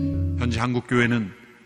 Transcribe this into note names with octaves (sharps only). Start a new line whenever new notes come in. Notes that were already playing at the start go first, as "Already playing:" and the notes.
Already playing: F2 D#3 C#4
F2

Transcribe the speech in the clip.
현재 한국 교회는